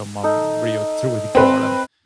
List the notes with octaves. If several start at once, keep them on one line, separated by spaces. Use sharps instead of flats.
D#4 A4
C4 B4 B5 C6